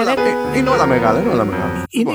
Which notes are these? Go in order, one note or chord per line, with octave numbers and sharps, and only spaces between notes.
B3 G#4 B4
D2
B4
F3 A#4
B3
F#3
F2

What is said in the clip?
είναι, όλα, είναι όλα μεγάλα. Είναι όλα μεγάλα. Είναι, λοιπόν.